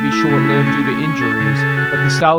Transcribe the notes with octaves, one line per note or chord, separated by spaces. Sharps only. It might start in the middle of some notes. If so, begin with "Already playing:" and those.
Already playing: A3
E4
C#3
A3
C#4
C#4
C#4
A4
C#3
A4
F#4
C#3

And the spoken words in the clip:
be short lived due to injuries, but the style